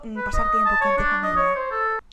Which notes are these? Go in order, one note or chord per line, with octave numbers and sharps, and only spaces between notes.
B4
D#5
A5
C#5
D4
D#5
C#5
C5
A4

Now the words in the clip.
mm, pasar tiempo con tu familia.